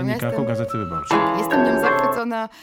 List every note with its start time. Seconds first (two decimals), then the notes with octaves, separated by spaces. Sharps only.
0.23 C#5
0.69 E6
1.11 E3 G#3 C#4 F5 A5 B5
1.51 C#2 F#2 C#5 A5 G6
1.83 C3 D4 A4 C5 C#6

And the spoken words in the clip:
Ja dziennikarką jestem- Gazety Wyborczej. Tak, jestem nią zachwycona.